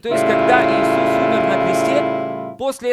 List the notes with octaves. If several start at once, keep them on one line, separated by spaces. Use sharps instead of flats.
A2 C#3 G3 E4 F4